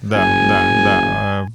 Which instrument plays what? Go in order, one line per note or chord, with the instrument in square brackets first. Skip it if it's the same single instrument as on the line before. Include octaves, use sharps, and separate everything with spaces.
[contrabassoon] F#1 [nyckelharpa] G#5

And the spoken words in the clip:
Да, да, да, да.